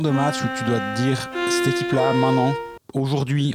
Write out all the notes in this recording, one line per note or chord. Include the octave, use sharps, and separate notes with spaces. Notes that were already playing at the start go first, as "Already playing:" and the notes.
C4
F4
A#4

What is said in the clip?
de match où tu dois te dire, cette équipe-là, maintenant, aujourd'hui,